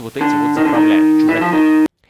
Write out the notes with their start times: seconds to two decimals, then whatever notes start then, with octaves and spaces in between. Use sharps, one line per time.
0.21 D3
0.57 D#3
0.65 D3
0.74 D#3
1.29 E3
1.41 F3
1.53 D#3